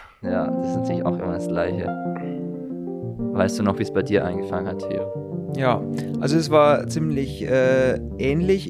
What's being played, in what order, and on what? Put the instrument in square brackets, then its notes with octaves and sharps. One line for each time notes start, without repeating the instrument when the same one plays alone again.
[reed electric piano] A#3 [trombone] C4
[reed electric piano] F3
F3
A#2
F3
F3
[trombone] D4 [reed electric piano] A#4
[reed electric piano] F3
A#4
[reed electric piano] F3 [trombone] C4
[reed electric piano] F5
F3
[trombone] D3 [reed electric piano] C4
[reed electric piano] F3
C4
[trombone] F3 [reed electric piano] C4
[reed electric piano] G4
A#2
[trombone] G3 [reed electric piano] A#3
[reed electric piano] A#3
A#3
[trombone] D3 [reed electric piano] G4
[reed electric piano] G4
C3
[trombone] G2 [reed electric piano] G3
[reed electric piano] G3
G3
A#4
D5
A#4
[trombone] G2 [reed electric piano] D3
[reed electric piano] F3
D3
[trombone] G2 [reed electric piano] D3
[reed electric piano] A#3
D3
[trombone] F2 [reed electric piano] A#3
[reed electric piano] F4
A#2
[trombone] F2 [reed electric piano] A#3
[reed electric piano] A#2
A#3
[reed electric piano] D2 [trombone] G2
[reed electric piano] D3
D3
[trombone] A#2 [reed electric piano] F3
[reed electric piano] D2
D2
[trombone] G2 [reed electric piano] G3
[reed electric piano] D2
D3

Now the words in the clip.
ja, das ist natürlich auch immer das Gleiche. Weißt du noch, wie es bei dir eingefangen hat, Theo? Ja, also es war ziemlich äh, ähnlich.